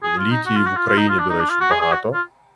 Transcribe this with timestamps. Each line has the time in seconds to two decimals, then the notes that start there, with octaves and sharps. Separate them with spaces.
0.03 G#4
0.18 F4
0.31 D#4
0.46 F#4
0.57 F4
0.67 F#4
0.77 F4
0.88 F4
0.98 D#4
1.09 F4
1.19 D4
1.30 D#4
1.40 D4
1.50 F4
1.61 F#4
1.71 G#4
1.81 G#4
1.92 F#4
2.13 F4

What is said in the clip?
Літії в Україні, до речі, багато.